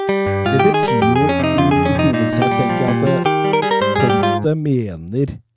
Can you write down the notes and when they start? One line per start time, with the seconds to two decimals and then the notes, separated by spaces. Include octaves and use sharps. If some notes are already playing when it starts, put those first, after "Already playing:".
Already playing: G4
0.09 G3
0.27 G2
0.46 G#2 F4
0.60 D#3 G4
0.74 G#4
0.83 G3
0.88 A#4
1.01 F2 G4
1.16 F2 G#4
1.29 C#4
1.39 C3 D#4
1.58 F2 F4
1.71 F2 G#4
1.85 C#4
1.95 C3 D#4
2.13 A#2 D#4
2.33 A#2
2.42 G4
2.51 G3
2.69 F3
2.88 A#2
3.07 F3
3.25 D#3 G4
3.44 G3
3.53 A#4
3.62 G3 G#4
3.71 A#4
3.81 G#2 C5
3.96 G3 G#4
4.10 G4
4.18 G#2 F4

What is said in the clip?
det betyr jo i, i hovedsak, tenker jeg, at eh, Conte mener